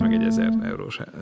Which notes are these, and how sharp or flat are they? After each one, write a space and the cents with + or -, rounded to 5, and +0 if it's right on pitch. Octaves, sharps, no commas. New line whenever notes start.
A3 +30